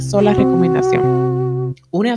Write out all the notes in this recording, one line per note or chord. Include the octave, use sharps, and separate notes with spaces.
F#4
C4
C3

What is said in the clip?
sola recomendación una